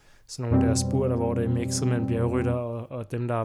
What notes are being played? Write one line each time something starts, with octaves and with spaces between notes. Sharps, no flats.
F2 B2 G3 C4